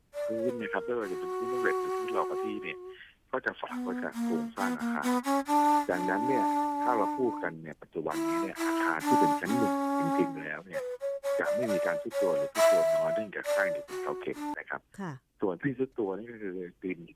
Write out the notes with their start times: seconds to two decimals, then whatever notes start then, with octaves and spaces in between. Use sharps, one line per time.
0.14 D5
0.39 C#5
0.49 B4
0.60 A#4
1.03 F#4
3.70 B3
4.14 A#3
4.58 B3
4.80 A#3
5.02 B3
5.24 C#4
5.47 D4
5.91 D4
8.12 E4
8.57 E4
9.02 D4
9.47 C#4
10.74 C#5
10.79 B4
11.01 C#5
11.23 C#5
11.45 D5
11.63 E5
11.67 D5
12.12 C#5
12.57 E5
13.45 D5
13.90 F#4
14.34 D4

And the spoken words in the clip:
พื้นนะครับไม่ว่าจะเป็นพื้นต้องเหล็กหรือพื้นหลอกกะที่เนี่ยก็จะฝากไว้กับโครงสร้างอาคารดังนั้นเนี่ยถ้าเราพูดกันเนี่ยปัจจุบันนี้เนี่ยอาคารที่เป็นชั้นหนึ่งจริงๆแล้วเนี่ยจะไม่มีการทุดตัวหรือทุดตัวน้อยเนื่องจากตั้งอยู่บนเสาเข็มนะครับค่ะส่วนที่ซุดตัวนี่ก็คือดิน